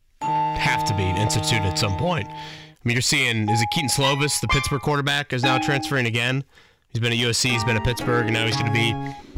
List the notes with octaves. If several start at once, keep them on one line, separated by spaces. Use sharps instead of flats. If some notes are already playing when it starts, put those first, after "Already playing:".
D#3 A5
G#5
B5
C6 D6
D#4 G5 G#5
A3 G4 A#5
E2 C#4 D#4 G#4
C#3 G#5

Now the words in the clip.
have to be instituted at some point. I mean, you're seeing is it Kedon Slovis, the Pittsburgh quarterback, is now transferring again. He's been at USC, he's been at Pittsburgh, and now he's going to be